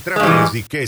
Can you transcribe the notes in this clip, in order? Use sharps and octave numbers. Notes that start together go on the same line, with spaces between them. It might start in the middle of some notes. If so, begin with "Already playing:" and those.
G2 E3 G3 G#3